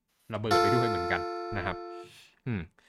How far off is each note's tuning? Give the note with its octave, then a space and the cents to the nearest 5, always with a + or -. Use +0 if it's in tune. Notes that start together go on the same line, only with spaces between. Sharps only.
F4 +0 A4 +10